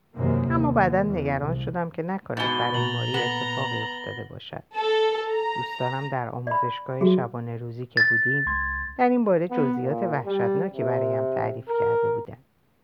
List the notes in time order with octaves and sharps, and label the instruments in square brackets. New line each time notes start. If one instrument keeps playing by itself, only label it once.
[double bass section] F1 F#2 C3 D#3 A#3
D#2
E2
C2
[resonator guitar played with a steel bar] G#2 B2 [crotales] A6 G7
[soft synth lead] A#2 [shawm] A#5 [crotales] F#7
[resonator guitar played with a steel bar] B3 [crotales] A#6 F#7
[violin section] A4
A#5
[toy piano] D5 B5
[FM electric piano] F#3 [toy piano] F#4 G#4
[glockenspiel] A6
[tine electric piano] C#2 C6 G#6
[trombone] B3
A#2
G3
C3
A#4